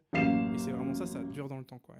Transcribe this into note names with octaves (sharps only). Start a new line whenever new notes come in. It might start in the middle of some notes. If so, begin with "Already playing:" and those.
A1 F#2 A#3 F5 C7 E7